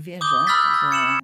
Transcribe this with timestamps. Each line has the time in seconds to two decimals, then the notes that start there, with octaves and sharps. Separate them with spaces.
0.21 D6 D#6 G6 G7
0.47 B5 E6 F6 G6 A6 B6
0.74 A6
0.91 G#6 C#7 E7 F#7